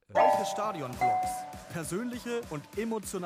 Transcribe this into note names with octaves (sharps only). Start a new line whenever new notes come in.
D5 D#5 F5 G5 A5 B5
F#5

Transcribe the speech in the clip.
Solche Stadion-Vlogs. Persönliche und emotionale